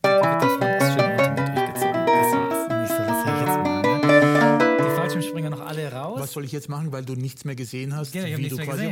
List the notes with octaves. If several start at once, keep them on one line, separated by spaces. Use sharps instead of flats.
G3 D5
E3
C#4 B4
G3
C#3 C#5
G3 D5
C#3 C#5
C#3 B4
B2 G4
B2
G4
E4
A#4
B2
C#4
E4
E4
E4
A#3
D3
F#3
D4
D4 B4
D3
D5
D3
D5
A#3
E4 B4
D3